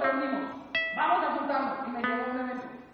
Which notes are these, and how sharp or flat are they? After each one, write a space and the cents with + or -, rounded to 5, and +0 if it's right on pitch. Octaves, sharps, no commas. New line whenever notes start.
C4 +20
E5 -15
B3 +10